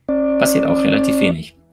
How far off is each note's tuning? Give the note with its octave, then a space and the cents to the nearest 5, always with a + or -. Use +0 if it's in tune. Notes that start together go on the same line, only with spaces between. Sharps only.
C#4 -40 D5 +15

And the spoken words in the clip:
passiert auch relativ wenig.